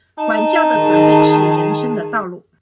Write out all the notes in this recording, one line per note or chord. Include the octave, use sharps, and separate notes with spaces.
D#4 A5
D#3 G#4